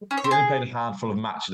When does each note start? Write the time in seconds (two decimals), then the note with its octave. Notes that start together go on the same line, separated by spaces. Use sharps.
0.11 C#4
0.18 C#5
0.24 C4
0.31 G#4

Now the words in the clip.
He only played a handful of matches.